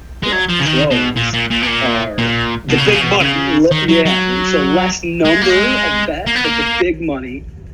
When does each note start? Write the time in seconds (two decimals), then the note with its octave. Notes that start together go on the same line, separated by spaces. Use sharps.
0.23 G#3
0.32 F#3
0.49 F3
0.59 C#3
0.65 D#3
0.91 B2
1.17 A#2
1.34 A#2
1.51 A#2
1.62 B2
1.67 A#2
2.18 A#2
2.69 B2
2.78 C#3
2.86 B2
2.94 C#3
3.01 B2
3.21 C#3
3.71 D#3
3.88 F#3
4.06 F#3
5.25 G#3
5.42 A#3
5.50 G#3
6.27 A#3
6.36 B3
6.45 A#3